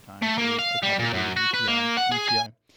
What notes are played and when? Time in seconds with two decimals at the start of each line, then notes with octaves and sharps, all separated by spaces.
0.22 A3
0.38 A#3
0.59 F5
0.83 G3
0.99 A#2
1.13 F#2
1.37 F#4
1.54 B4
1.68 A#3
1.97 F#5
2.11 G#4
2.28 G#5